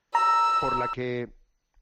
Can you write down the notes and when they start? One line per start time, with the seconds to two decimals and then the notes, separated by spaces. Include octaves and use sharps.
0.15 A#5 E6